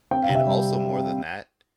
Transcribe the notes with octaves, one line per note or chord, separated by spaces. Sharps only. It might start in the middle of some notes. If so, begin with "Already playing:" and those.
C4 G5
F5
C3
E5
G3